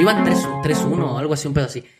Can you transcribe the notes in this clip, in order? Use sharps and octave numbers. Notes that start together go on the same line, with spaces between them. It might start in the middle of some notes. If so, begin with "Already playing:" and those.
Already playing: G#5 C6
F#3 A3 C4
C#3
F#3 A3 C4
C#3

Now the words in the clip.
Iban 3 3-1 o algo así, un pedo así.